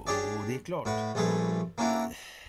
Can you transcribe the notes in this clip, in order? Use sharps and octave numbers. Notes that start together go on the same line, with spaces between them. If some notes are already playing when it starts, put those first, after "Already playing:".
D4 G4 G#4 C#5 D5
A2 F#4 B4
A#1 G3 A3 C#4 G#4 B4
A#3 C#4 D4 E4 F#4